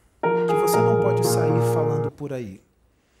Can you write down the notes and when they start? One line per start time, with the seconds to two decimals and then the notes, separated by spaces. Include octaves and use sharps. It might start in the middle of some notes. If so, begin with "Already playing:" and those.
0.23 F3 A#4
0.49 F3 G#4
0.73 A#2 A#4
0.99 A#2
1.24 A#2
1.50 A#2